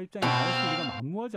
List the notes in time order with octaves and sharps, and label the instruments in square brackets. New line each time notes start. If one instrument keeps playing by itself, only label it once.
[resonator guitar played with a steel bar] B2 [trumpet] C4 [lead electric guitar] F5